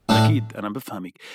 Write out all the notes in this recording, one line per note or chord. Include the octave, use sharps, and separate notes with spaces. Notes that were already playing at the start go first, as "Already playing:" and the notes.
A2 D4